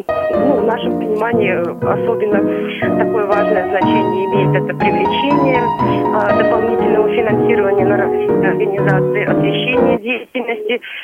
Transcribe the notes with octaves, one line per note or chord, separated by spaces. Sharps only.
D#5
F3 G#3 D4 F4 D5
A#4
F3 A#3 D4 F4
A#2 F3 B3 F4
A#2 F#3 A#3 B4
F3 G#3 B3 D#4
A#2 F#3 D4 F4 D#5
F#3 D4 F4 D#5
F#5
A#2 G#3 D#4 A#5
D3 G#3 B3
F3 G#3 B3 D4 G#5
A#5
D#3 G#3 D4 F4 B5
A#5
B2 G#3 D4 F4 B5
A#5
A#2 G#3 D4 F4 D#5
F#4
A#4
F3 G#3 D4 F4 G#4
F#4
B2 A#3 D#4 G#4
G#4
B2 A#3 D#4 F#4
G#4
D#3 F#3 A#3 D4 F4 A#4
D3 F#3 B3 B4
D#3 G#3 D4 F4 D5
B4
F3 A#3 D4 F4 A#4